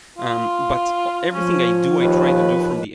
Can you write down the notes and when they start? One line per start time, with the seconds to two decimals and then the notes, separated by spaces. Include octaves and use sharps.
0.18 F4
1.33 F3 C#4
1.99 D#2 B4